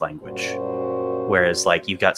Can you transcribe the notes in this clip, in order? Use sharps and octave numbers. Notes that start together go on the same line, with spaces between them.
F#2 A#2 G3 F#4 C5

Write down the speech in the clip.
language. Whereas, like, you've got